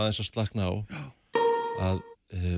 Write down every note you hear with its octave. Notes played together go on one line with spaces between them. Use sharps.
A#4